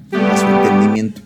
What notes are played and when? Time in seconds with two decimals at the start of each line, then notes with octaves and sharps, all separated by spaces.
0.12 G3 A3 B3 G4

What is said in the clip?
a su entendimiento.